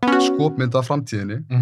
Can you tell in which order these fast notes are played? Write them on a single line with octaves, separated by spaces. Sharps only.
B3 C#4 F#4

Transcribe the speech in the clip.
skopmynd af framtíðinni, Mhm.